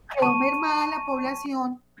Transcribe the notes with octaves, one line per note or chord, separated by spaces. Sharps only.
A5 C#6 D#7